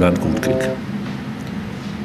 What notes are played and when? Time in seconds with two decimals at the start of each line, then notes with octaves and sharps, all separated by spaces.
0.18 C#3
0.29 A2
0.40 C3